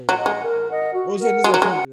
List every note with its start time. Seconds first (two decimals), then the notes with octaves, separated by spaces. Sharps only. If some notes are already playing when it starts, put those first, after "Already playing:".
0.09 F#3
0.17 D#5 F#5
0.26 G#3
0.42 A#4
0.68 D#5 F#5
0.93 F#4
1.19 A#4 F#5
1.44 G#3 F#4
1.54 F#3
1.62 G#3
1.69 F#5